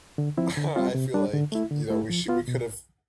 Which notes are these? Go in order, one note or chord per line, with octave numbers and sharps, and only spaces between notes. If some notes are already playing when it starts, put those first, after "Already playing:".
D3
F3 C4 E4
D3
G3 C4 F4
C3
G3 D4
D3
A3 E4
D3
A3 E4
F3
B3 F4
B2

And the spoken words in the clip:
I feel like you know we should we could have